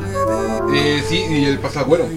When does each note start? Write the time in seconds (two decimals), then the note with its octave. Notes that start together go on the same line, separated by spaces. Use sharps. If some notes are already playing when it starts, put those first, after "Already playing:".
0.15 C#5
0.26 E4
0.37 G4
0.48 A3
0.59 F4